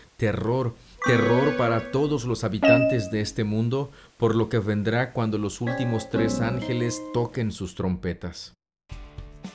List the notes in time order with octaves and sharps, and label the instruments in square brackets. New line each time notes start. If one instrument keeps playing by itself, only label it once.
[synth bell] B3 C#6 B6 [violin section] B4 C#5 [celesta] D6 G6
[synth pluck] C#4 D#5 E7
[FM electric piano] C4 C#4 G4 [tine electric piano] D5 G#6 B6
[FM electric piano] B1 C#4 E5 [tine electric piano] G3 G#3 C5
[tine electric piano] D#4 C5 [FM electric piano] C6